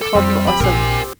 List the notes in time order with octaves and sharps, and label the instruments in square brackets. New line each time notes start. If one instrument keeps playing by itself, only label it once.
[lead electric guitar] A4 [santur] D6
[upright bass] F2 [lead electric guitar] G3 [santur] C4 F4
[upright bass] F3 [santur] G4 [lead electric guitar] B5
[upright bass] A#1 [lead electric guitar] A#4 G#5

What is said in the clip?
kroppen, og som